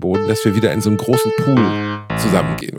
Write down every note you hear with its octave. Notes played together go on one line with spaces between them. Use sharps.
A4
A4
G#2
A1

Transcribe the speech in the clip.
Boden, dass wir wieder in so einem großen Pool zusammengehen.